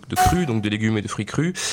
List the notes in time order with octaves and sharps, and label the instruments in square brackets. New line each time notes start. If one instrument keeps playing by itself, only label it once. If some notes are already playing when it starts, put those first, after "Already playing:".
[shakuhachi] F#5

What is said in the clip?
crus, donc de légumes et de fruits crus,